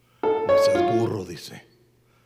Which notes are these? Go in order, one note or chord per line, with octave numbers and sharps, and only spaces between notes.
A4
C#5
F4